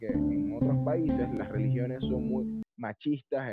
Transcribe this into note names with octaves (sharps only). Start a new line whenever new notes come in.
C4
D2 D4
C3 C4
D2 C4
C3
D2 A3